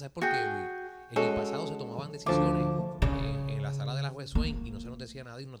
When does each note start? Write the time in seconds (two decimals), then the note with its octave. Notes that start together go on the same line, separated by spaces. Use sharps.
0.21 F#4 G#4 G5
1.16 G#3 C#4 F#4 A4
2.26 D2 F3 A3 A5 D6
3.02 C#3
4.35 A#3